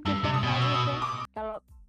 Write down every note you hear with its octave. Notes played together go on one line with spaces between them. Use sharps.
G2 E6
C3
D#6
B2
E6
D#6
D6